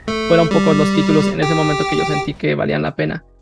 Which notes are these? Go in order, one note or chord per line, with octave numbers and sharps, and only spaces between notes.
A3
G3
G4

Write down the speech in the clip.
fueron pocos los títulos en ese momento que yo sentí que valían la pena.